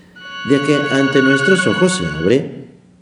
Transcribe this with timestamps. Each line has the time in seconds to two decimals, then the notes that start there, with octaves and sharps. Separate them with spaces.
0.22 C#5 F#6